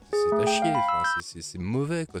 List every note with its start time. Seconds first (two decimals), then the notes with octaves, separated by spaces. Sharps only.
0.13 G#4
0.32 A3
0.47 G5
0.62 F5
0.75 B5
0.88 E6
1.04 G6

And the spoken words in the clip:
c'est- à chier. Enfin, c'est- mauvais, quoi.